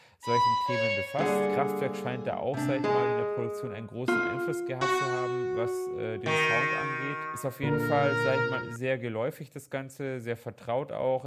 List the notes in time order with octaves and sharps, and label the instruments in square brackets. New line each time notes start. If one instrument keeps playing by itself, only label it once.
[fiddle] B5
C#5
[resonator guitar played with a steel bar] D3 G#4 [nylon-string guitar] G3 A#3 F#5
[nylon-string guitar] C3 D4
[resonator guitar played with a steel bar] G#3 [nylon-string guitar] G#4 D#5
[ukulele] F4
[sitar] F#4
D#3
[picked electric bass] A#2 [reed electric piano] D3 [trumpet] A#4